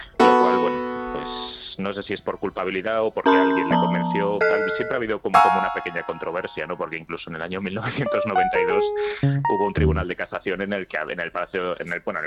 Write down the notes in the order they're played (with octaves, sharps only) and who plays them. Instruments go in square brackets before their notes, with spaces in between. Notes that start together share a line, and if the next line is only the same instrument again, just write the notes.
[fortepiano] B3 F#4 A4
[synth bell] C#4 A#4 A5 B5 C6 G6
F3 A5 A#5
A4 D#5 F6 F#6 B6
[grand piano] F5 F#5 G#5 A#5 C#6 E6
[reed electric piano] D5
F#5
A#4
G#4
C#3
A#5
D#2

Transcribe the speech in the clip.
lo cual, bueno, pues no sé si es por culpabilidad o porque alguien le convenció, tal, siempre ha habido como, una pequeña controversia, ¿no? Porque incluso en el año 1992 hubo un tribunal de casación en el que en el palacio en el bueno, en